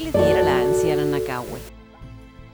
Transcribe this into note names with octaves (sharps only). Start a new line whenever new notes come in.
F#4 A4 D5